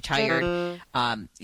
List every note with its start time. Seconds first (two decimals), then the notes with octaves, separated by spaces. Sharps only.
0.17 A3
0.29 E3
0.41 F3